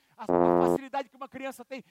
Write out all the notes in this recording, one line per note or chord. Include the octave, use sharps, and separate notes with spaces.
F2